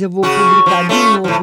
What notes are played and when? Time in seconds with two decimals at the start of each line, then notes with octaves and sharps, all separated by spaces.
0.23 C#3 F#4
0.66 F3
0.89 A3 C#4 F4
1.24 A2 F3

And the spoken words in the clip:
eu vou publicar de novo